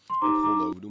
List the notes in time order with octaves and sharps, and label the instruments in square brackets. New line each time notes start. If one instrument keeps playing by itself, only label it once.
[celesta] C6
D#4 G4 C5 A#5 D6
A#5 D6